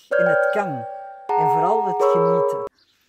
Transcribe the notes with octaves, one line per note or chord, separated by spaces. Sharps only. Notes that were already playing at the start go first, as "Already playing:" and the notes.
B4 C#5 D5 F6 G6 G#6
G5
G#4 F#5 A5 A#5
G#4 A#4 C#5 B5 C#6 E6